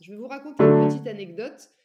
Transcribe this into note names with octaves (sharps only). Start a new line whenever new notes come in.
D3 F#3 A3 D4